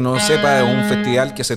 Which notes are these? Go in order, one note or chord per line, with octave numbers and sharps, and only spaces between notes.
G#3